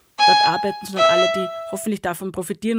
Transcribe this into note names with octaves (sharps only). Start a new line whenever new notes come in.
G#5
E5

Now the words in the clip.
dort arbeiten, sondern alle, die hoffentlich davon profitieren.